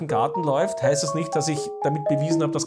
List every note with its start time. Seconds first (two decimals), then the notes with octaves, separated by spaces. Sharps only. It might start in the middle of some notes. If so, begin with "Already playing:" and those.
0.10 A#4
0.34 A#5
0.59 E5
0.83 C#5
1.08 C#6
1.33 G5
1.57 G#4
1.82 G#5
2.06 D#5
2.31 E4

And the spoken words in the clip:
den Garten läuft, heißt das nicht, dass ich damit bewiesen habe, dass